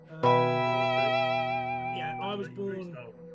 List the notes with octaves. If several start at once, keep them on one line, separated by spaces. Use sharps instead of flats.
B2 B4 E5 G5 G#5